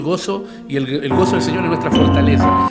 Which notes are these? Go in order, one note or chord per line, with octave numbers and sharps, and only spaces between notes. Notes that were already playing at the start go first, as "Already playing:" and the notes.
G2 B2 F#3
F#1 C2 A#2 C5 F#7
F#2 F#5 C6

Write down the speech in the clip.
gozo y el, el gozo del Señor es nuestra fortaleza.